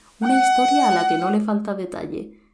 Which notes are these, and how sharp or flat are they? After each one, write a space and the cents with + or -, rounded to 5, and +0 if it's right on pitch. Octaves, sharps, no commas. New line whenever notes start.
F#5 +20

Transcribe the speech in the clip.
una historia a la que no le falta detalle,